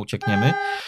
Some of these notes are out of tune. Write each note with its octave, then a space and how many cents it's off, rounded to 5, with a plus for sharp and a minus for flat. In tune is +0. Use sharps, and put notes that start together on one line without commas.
G#4 -35 G5 +10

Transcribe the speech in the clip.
uciekniemy.